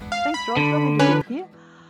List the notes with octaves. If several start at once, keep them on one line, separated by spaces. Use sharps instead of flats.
F5
B5
D3
C#4 B4